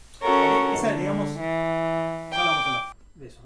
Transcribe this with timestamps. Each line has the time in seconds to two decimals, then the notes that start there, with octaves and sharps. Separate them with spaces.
0.22 C#4 F#4 A4 A#4 C#5
0.80 D3
1.40 E3
2.32 G5 D6